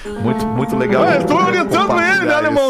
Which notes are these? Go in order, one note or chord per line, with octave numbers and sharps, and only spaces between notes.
G#3
A#3
A3
A3
A#3
A3
G#3
G3
E3
F3
F#3
G3
G#3
A3
A3
F#3